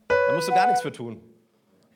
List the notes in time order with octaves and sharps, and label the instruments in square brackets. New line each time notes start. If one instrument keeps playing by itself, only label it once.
[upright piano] B4 [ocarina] C#5
[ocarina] F#5